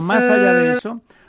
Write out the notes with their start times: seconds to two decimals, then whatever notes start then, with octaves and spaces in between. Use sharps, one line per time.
0.12 B3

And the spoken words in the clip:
más allá de eso,